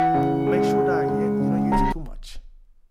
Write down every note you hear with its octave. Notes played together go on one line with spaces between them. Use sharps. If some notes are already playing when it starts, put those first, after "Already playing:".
Already playing: E3 F#5
C#3
G#3
G#3
G#3
C#3
G3 A#5